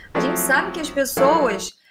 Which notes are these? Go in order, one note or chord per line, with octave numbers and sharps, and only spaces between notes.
F3 F#3 A3 C4 E4 F#4
F3 F#3 E4 A4 A#4 F5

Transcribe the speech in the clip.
A gente sabe que as pessoas